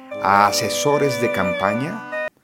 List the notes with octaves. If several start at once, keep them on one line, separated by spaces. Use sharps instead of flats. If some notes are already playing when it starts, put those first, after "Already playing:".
Already playing: C4
G#2 D5
B3
B3
D4
B3
D#5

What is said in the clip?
a asesores de campaña